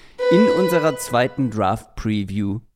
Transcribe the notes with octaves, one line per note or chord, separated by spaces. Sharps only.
B4